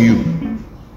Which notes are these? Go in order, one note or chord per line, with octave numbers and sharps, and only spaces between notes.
G3 A#3 D4
E3
A3 C#4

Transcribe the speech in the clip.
you.